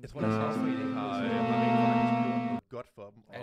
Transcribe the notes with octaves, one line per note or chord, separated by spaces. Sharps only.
A2
C4
B2 A3 A#3